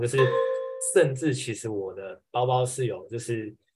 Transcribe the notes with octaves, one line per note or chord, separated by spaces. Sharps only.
A#4 C5 C6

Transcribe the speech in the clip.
就是甚至其实我的包包是有，就是